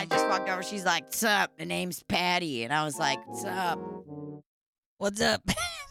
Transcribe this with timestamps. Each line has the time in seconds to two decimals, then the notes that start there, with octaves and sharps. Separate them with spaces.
0.11 D#3 C4 G4
2.94 A3 F4 C#5 A5
3.27 A2 F#3 A#3 C4 F#4 G#5
3.65 E2 G#2 F#3 G#3 A#4
4.06 F#2 D3